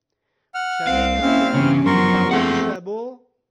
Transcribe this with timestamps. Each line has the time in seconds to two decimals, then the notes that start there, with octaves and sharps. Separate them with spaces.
0.54 F#5 F6
0.87 C2 C4 F5
1.22 A#3 C4 C#4 E4 F6
1.54 G2 C#3 E3 B3 C#4
1.86 F#2 F3 B3 A#4 C6 C#6
2.31 A3 C4 G#4 F#5